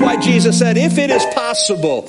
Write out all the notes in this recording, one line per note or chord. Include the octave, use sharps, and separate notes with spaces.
C4 D4 E4 G#4 G#5 A5
F3 A#3
G4 B4 D5 E5 G#5 A5
D#5